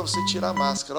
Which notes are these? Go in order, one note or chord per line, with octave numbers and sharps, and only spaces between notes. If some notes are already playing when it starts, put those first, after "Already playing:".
Already playing: G#2
G3 B5
G3 B5